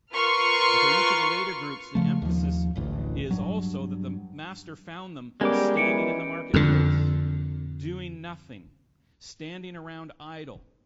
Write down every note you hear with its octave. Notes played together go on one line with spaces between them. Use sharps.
F4 A#4 B4 C6 C#6 F6
C#3 F3 A3
D#2 F3
D1 A1 D2
G2 F#3
G3 G#3 B3 C#4 G4 A#4 D6
E3 C#7 D7
F2 D3